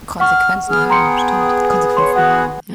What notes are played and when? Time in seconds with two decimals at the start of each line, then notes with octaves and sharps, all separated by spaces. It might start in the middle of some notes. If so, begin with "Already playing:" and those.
0.20 F#5 C#6 F6
0.70 B3 G#4 F6
0.90 G5 A#5 C6 C#7
1.97 C#5 C6
2.16 F#4 F#5